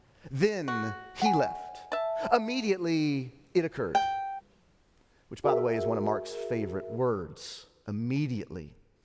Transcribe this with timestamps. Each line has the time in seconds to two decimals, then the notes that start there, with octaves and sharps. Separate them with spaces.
0.68 F#4
1.22 F#5 G#5
1.92 E5 A5
3.95 G5
5.44 F#4 G#4 A#4 E5